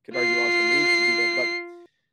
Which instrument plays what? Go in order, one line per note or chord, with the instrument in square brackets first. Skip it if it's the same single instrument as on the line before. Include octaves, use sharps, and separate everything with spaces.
[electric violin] F4 C7